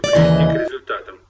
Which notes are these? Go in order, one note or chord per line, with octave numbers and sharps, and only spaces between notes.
D5
D#2 C#3 E3 D#5